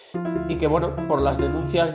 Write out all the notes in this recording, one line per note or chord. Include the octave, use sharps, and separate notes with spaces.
F3 F4
E4
D2 F4
D2
C#3
F3 E4
D2
D2 F4
C#3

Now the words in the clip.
y que, bueno, por las denuncias